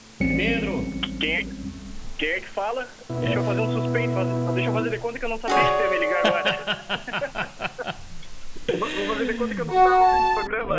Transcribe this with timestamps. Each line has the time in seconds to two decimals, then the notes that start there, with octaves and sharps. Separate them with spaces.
0.20 A1 G3 C4 C#4 C#7
3.10 B2 E4
5.48 F#4 G#4 C#5 D5
9.70 F#4
10.03 A5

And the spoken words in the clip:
Pedro. Quem é, quem é que fala? Deixa É. eu fazer um suspense, faz- deixa eu fazer de conta que eu não sabia que você ia me ligar agora. Vou fazer de conta que eu não estava ouvindo o programa.